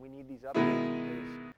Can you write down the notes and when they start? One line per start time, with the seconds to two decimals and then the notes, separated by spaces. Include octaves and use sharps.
0.54 B2 D#3 G#3 B3 D#4 E4